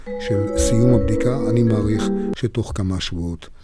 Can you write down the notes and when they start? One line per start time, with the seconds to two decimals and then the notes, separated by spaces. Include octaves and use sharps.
0.06 G#3 B4
0.27 B4
0.34 E4
0.47 C#5
0.61 C#4
0.67 C#5
0.87 E4 B4
1.01 A#4
1.13 A#3 B4
1.40 A#3
1.67 E4 G#4
1.95 G3 G4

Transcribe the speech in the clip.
של סיום הבדיקה, אני מעריך שתוך כמה שבועות